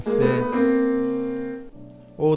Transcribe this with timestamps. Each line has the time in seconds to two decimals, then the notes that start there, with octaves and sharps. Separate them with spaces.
0.06 G#3 A#3
0.21 A3 B3
0.37 A3 B3
0.52 A#3 C4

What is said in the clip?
fé. Oh